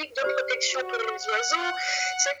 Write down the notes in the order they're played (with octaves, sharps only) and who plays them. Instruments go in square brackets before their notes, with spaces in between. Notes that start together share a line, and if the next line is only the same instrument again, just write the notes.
[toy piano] G4 C5 D5
[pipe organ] F#4
F#5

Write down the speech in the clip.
Ligue de protection pour les oiseaux. C'est